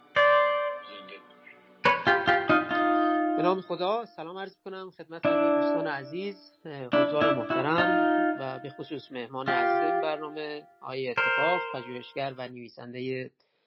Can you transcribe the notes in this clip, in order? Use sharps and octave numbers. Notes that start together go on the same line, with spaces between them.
C5 D5
B4 C#5
F4 G4
F4 G4
D#4 F4
D#4 F4
D4 E4
D4 E4
D4 E4
E4 F#4
D#4 F4
F4 G4
A#4 C5